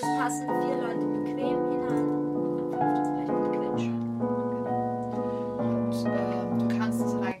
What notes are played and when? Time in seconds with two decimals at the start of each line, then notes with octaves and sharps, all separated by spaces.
0.03 D3 F#5 A#5
0.48 F3 G#3 B3 F#5 A#5
0.95 D3
1.41 F3 G#3 B3
1.89 D3
2.34 F3 G#3 B3
2.73 F#5
2.81 D3 F5 G#5
3.27 F3 G#3 B3
3.73 A#2
4.20 G#3 B3
4.66 A#2 D#5 F#5
5.12 G#3 B3 D#5
5.59 A#2 D5
5.76 D5
6.05 G#3 B3 D#5
6.14 D5
6.22 D#5
6.52 A#2
6.98 G#3 B3